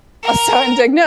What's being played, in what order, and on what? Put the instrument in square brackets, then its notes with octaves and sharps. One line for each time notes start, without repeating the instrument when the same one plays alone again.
[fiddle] A#4 A#5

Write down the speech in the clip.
I was so indignant.